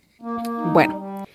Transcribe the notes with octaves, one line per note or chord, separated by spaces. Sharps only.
A#3
A#3
D#4
G3
G3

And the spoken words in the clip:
Bueno,